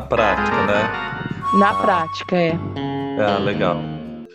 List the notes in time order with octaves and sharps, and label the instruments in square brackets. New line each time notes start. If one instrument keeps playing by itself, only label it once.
[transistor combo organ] C4 D#4 A4 B4 G#5
G#2 G#3 F4 D#5 G5
C3 A3 A#3 A#4 D5
C3 F#3 F#5 A5 D#6
F#4 F5 A#5
[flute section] C#6
[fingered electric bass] G1
C#3
G#2
D#2